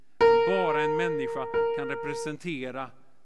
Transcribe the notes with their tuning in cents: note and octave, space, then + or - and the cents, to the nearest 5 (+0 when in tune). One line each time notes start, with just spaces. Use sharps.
A#4 -15
A#4 -10